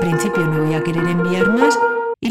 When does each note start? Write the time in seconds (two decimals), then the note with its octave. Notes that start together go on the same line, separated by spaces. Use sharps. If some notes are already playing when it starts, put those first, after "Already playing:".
Already playing: A#4 G#5
0.12 F4
0.33 A#4
0.56 F4
0.77 F4
0.98 F4
1.19 A#4
1.40 A#4
1.61 A#4 A#5
1.82 A#4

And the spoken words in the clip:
principio no voy a querer enviar más y